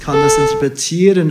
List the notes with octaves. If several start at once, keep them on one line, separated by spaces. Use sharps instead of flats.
A4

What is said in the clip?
kann das interpretieren